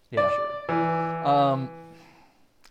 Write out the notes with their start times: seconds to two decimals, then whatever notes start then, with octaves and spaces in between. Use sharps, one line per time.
0.17 D5
0.69 E3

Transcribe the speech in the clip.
Yeah. for sure. Um,